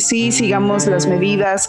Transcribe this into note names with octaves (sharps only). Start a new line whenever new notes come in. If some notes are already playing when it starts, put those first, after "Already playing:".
C3
D3